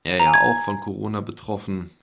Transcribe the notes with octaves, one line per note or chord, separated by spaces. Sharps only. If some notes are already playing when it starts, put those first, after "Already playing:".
A#5
G#5
G#6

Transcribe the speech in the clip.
Er ja auch von Corona betroffen.